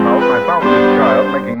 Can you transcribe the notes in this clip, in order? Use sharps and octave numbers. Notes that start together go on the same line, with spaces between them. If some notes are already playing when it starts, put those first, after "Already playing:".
Already playing: F3 G#3 C4
B4
G3 B3 D4 C5
C5